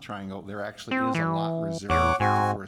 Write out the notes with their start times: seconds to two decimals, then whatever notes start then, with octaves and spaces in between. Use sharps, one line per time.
0.91 C4
1.15 E3
1.90 E2 C#5 F#5 D6
2.20 G#2 C4 F#4 G#5